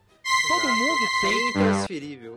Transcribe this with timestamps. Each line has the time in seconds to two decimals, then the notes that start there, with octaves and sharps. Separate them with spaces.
0.24 C6 B6 C7
1.54 G2